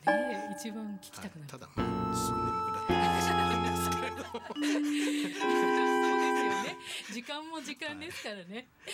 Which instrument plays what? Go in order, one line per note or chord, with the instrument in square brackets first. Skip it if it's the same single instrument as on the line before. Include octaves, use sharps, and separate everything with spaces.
[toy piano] D4 D#4 D5 G#5
[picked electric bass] B1 F#2 A#2 [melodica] A4 E6
[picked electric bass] F2 [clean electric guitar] F4 G#4 [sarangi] G#5
[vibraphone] D4
[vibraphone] C4 F4 G#4 [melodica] G5 B5